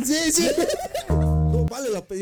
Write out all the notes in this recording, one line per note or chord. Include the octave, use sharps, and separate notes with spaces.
D#2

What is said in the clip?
Sí, sí. No, vale la pena.